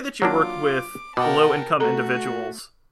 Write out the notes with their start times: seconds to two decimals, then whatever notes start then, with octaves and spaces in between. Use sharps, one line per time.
0.22 F#3 A#3 D4 F4 D6
1.17 B2 A#4 F#5 G5 A5 D6
1.80 A3 F#4 A4 A#5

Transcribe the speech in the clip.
that you work with low income individuals,